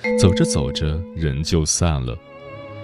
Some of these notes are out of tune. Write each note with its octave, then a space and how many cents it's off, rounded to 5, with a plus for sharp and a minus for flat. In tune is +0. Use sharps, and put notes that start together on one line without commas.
A3 +0 B4 +0